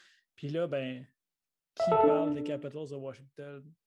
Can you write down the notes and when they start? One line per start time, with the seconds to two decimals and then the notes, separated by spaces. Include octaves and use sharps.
1.80 E5
1.92 A4
2.04 D4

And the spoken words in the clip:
Puis là, ben, qui parle des Capitals de Washington?